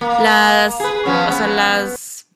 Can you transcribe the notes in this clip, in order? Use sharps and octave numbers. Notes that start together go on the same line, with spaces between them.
A#3
G#4 B4
F3 B3 C#4
B3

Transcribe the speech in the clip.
Las, o sea, las